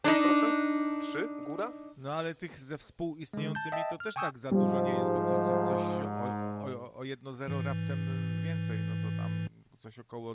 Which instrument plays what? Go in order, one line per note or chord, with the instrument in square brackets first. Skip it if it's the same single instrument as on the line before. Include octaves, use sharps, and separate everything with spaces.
[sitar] D4 D#4
[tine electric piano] D3 G#3
A5 G6
D#5 E5 G5 A5
F6
G5 G#5 C#6 D#6 E6 G6
[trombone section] G#2 [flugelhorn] F3 [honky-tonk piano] G3
[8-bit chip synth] G#2 E3